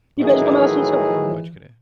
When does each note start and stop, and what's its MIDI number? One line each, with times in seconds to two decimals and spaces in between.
0.21 1.44 45
0.21 1.44 51
0.21 1.44 52
0.21 1.44 54
0.21 1.44 63
0.21 1.44 68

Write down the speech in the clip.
e Pode vejo crer. como elas funcionam. Uhum. Pode crer.